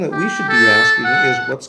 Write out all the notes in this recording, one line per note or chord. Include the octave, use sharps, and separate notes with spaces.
G4
A4
F#5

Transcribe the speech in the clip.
that we should be asking is what's